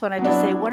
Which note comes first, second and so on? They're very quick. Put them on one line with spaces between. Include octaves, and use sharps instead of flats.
F#3 B3 D4 E4